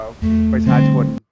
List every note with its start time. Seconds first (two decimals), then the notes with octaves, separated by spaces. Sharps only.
0.22 E2 A3
0.66 D3 G3 C4 D4